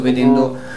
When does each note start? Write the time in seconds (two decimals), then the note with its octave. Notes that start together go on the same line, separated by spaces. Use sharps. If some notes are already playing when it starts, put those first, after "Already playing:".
0.03 D3
0.10 F#2
0.17 C#3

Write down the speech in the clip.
vedendo